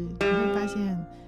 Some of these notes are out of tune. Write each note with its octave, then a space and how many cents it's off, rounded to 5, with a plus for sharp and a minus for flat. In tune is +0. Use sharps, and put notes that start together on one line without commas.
G3 +40